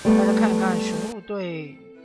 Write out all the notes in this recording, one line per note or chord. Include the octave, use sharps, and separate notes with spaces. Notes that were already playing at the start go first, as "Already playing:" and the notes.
G3 A3 B3